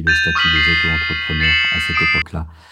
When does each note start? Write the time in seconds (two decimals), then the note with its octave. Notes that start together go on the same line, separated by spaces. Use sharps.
0.07 G6 A6 D#7 F7
0.35 C#6 D#6 F6 G6 B6 F#7
0.56 C7
1.40 A6 C7 C#7 E7 F#7
1.94 D#6 C7 D7 E7